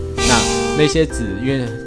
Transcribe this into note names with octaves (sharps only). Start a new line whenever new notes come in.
G#3 A#3 G4